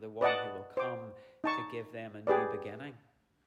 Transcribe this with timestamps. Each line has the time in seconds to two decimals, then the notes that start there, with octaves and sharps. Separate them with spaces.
0.21 B4 D5 D#5 F#5 A5
0.77 C5 D6
1.44 D#4 A5 C#6
2.27 G4 G#4 B4 D5